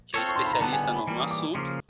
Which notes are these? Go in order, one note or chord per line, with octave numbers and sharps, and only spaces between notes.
C4 F4 A4 C#5
C#6
C6
B5
A#5
D3 G3 B3 A5
G#5
G#5
B5
E3 G3 A#3
D#6
D6
C#3 F3 A#3 C6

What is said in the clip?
que é especialista no, no assunto,